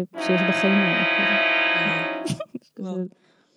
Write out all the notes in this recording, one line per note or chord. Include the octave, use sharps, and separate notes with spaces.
F3 F#3 C#4 D#4 E4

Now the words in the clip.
שיש בחיים האלה כזה. וואו. כזה, וואו.